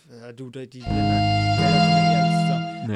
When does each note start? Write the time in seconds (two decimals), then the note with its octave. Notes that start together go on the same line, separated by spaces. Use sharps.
0.87 G#1 G#2 F5
1.58 E3 G#3